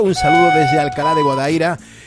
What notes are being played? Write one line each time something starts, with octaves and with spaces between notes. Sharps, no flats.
F#5
B5